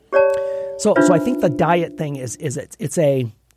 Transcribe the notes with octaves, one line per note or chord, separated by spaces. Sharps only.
G4 C#5 D5 A5
D4 D#4 F4 B4 C5 E5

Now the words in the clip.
So, so I think the diet thing is is it's, it's a,